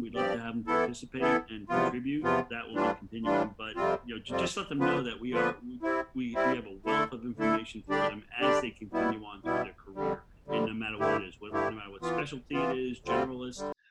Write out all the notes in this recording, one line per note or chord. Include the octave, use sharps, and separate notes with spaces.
G2 F3 C4 G4 D5
E3 B3 E4 A4
E3 B3 E4 A4
E2 C3 F3 B3 F4
E2 C3 F3 B3 F4
A2 E3 G3 D4 F4
A2 E3 G3 D4 F4
F2 C3 G3 C4 F4
F2 C3 G3 C4 F4
D3 F3 B3 F4 B4
D3 F3 B3 F4 B4
G3 C4 E4
G3 C4 E4
D3 A3 E4 A4
D3 A3 E4 A4
D3 G3 D4 G4 D5
D3 G3 D4 G4 D5
B2 G3 B3 E4
B2 G3 B3 E4
F2 D3 G3
F2 D3 G3
G2 D3 A3 E4 G4
G2 D3 A3 E4 G4
E3 B3 F4
E3 B3 F4
D2 D3 G3 C4 F4
D3 G3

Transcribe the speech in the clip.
We'd love to have them participate and contribute. That will be continuing, but you know, just let them know that we are we, we, we have a wealth of information for them as they continue on through their career and no matter what it is, what, no matter what specialty it is, generalist.